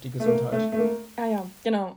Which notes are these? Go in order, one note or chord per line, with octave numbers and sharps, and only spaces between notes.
A3
A#3
A3
A3
A#3